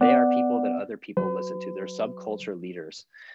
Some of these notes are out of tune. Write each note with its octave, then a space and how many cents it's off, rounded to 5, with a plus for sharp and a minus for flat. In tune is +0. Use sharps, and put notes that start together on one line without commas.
B3 +25 D5 +0 F#5 +0
F#3 +0 B4 +40